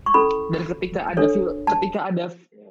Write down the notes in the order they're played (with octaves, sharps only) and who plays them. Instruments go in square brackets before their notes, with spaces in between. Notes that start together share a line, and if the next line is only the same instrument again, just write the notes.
[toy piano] C#6
C#4 E4 A4 B5
D4 A4 C#5
A5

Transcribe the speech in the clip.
Dan ketika ada ketika ada